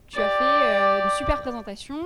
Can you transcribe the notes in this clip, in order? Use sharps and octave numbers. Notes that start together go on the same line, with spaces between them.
G4 D5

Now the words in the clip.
tu as fait une super présentation,